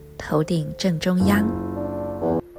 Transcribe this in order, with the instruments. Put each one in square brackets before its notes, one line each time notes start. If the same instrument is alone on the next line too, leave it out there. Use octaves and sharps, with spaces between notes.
[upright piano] F#1
[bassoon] D4
E2